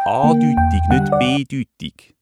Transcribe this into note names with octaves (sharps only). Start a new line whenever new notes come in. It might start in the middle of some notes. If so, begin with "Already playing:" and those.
Already playing: G5
D3 A#3
E2 G5
D3 G3 F#5
D5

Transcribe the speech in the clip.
Andeutung, nicht Bedeutung.